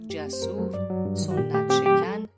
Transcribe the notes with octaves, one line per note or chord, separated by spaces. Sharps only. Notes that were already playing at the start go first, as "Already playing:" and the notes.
Already playing: A3
F#2 G4
C4
C5
F#2 A#4
F#3
G2 D5
F#3
G2
D#3
F#4
A#2 G4
A3 G4
C4 G4
F#3 G4
A4